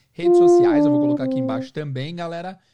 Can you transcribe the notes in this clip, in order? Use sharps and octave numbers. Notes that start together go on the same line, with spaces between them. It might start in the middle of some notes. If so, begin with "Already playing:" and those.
F4
D4
C4